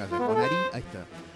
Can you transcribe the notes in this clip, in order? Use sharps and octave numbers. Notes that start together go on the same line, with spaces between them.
F4
B3
A3
A4
C5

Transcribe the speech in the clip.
hacer con harina, ahí está,